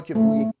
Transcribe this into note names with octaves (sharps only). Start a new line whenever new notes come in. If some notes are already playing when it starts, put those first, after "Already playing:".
A3